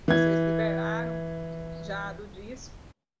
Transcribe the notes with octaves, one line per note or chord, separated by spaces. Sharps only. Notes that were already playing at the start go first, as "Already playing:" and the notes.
E3 G#6